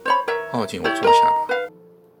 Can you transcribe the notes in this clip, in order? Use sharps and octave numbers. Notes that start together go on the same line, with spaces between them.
C5 C#5 B5
A#4 C#5 E5
E4 G4 C#5
A#4 D#5 A#5
B4 F5